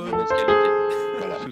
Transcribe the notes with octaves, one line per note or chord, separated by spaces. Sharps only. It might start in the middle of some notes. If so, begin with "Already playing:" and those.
A4
C5
G#4